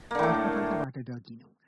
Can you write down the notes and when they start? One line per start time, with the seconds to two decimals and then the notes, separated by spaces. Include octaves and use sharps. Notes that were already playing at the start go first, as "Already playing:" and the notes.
0.11 A#3
0.15 D3
0.19 A2
0.23 A3